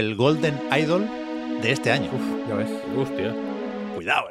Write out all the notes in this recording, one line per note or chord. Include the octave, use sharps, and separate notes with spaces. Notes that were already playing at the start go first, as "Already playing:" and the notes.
B3 D#4
A3 C#4
G#3 B3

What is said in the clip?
el Golden Idol de este año. Uf, ya ves. Hostia. Cuidado,